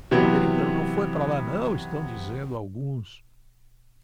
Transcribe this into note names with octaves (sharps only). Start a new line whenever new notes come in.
C3 E3 F#3 B3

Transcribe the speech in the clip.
O americano não foi para lá, não, estão dizendo alguns.